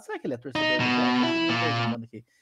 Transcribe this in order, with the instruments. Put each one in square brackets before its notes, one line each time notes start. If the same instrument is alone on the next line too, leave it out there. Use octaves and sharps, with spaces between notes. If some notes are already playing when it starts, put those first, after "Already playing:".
[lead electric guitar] D#4
B2
E4
A#2